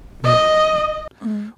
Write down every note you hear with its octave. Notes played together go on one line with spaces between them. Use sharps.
D#5